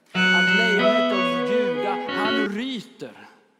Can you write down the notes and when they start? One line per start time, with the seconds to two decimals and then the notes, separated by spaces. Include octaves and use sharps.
0.15 F#3 F#5
0.47 F#3
0.79 B3 E5
1.12 C#5
1.44 B4
1.76 G#4
2.08 C#4 F#4
2.25 C#4